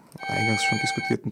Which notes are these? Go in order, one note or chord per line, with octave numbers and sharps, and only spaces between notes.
G5 C#7